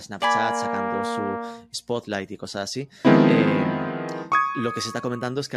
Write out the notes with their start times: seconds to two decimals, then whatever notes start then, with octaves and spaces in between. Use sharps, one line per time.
0.22 A#3 D5 G#5 B5
3.05 D#3 F3 G#3 B3 C4 E4
4.32 C#6 D#6 G#6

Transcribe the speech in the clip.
Snapchat sacando su Spotlight y cosas así. Eh, lo que se está comentando es que